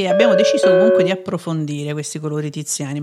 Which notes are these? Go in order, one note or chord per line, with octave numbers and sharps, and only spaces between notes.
D5
A4 C#5
F#4 C#5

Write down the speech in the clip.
e abbiamo deciso comunque di approfondire questi colori tiziani.